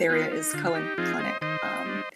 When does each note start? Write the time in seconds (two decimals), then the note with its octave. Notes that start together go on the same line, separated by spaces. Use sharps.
0.09 B3 D#4 F4
0.31 D#4
0.53 D3 F4
0.66 F4
0.75 D#4 G4
0.98 F3 C4 D#4 F4 G#4
1.19 C5 D#5
1.41 D#3 C5 D#5
1.86 G3 D4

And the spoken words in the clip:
area is Cohen Clinic. Um,